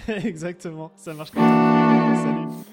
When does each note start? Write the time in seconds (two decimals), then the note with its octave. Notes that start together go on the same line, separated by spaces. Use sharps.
1.34 E3 A#3 D4 F#4 A4